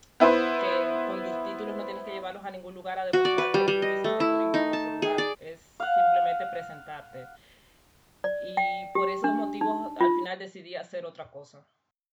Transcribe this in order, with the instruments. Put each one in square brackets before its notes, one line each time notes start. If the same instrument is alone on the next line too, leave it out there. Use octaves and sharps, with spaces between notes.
[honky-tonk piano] B3 E4 B4 C5
[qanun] F#4
D5
B4
G3
G3
D#5
A3
E4
D#4
A5
G#4
D5
[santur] F5 F#5
[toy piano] D5
G5
G4
D4
D#4
F4